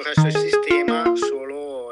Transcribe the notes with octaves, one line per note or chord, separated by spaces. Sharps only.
D#3
G#4
G#4
F4
A#3
F4
G#4